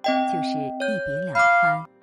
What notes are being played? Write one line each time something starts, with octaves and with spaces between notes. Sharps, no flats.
C4 D#5 G5
C#5 G6
F5 B5 D6